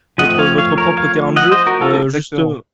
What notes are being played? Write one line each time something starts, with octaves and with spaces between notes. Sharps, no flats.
F3 A3 C4 D#5 F#5
C#5 F5
C#5 F5
A#4 C#5
C#5 F5
D#5 F#5
C5 D#5
F#4 A#4
F4 A4